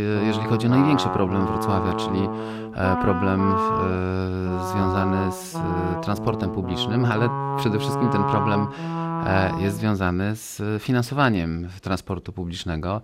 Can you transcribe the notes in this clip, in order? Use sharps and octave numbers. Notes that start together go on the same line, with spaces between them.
A2
F#2
A2
B3
A3
F#3
E3
A2
B2
C#3
C#3
E3